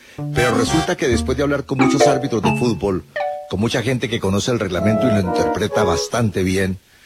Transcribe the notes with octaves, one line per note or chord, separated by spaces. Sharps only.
D3
E5 G5
D3 C4 C#6
C#2 F#3 A#3 G4
D#2 A#3
C4 C#4 E4 F#4 D#6 C#7
F4 A4 B4 D5 F5 F#5
C#3 A3 G#5 A5 E7
D5 F#5
G#2 D3 F3 G#3 E5
A#3 D4 D#4 F4 A#4 B4
G#4 B4 C#5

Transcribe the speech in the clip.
Pero resulta que después de hablar con muchos árbitros de fútbol, con mucha gente que conoce el reglamento y lo interpreta bastante bien,